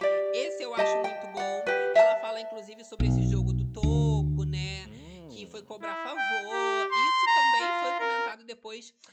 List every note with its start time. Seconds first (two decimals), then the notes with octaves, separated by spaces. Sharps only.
0.01 G4 D5
0.77 G4 D#5 A5
1.04 G5
1.37 D5 F#5
1.66 G4 B4
1.95 E5 A5
3.00 B1
3.83 D2
5.82 E4
6.17 G5
6.52 G4
6.92 C6
7.27 A#5
7.61 F4
8.01 A#4